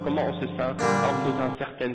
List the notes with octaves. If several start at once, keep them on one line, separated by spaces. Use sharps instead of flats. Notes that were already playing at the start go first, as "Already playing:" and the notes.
Already playing: G2 D3 F3
A#2 D3 G3 A#3 D4
C3